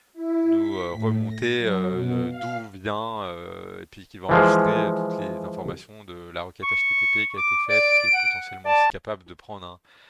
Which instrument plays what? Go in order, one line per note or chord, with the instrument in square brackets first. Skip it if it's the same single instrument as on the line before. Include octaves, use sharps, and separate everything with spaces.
[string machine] E4
B6
A2
A#6
F#3
B2
F5
[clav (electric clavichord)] E3 F3 G#3
[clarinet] C#6
D6
[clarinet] D5 [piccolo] D7
[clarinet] F#5
[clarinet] D5 [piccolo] A5